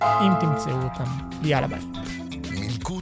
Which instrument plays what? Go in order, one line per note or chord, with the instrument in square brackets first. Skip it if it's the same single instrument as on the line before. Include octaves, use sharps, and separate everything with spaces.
[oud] A2 A3 [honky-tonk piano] E5 F5 C6 [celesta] G#5 D#6
[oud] F2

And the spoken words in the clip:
אם תמצאו אותם. יאללה ביי. מילקו